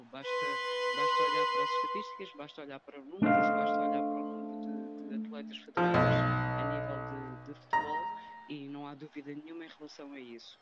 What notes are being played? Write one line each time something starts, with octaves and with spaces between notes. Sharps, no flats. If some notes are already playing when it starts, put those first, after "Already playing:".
B4 C6
A3 D4 A4 C5 D#5 F5
F3
B1
A#5